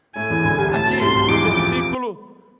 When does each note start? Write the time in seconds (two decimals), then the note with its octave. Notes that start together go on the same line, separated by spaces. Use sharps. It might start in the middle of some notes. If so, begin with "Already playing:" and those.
0.16 A2 A3 G#5
0.30 E2 E3
0.44 D2 D3
0.58 C2 C3
0.72 A2 A5
0.86 B2
1.00 C2 C3 C6
1.14 C2 C3
1.28 E2 E3 D6
1.42 F2 F3
1.57 F2 F3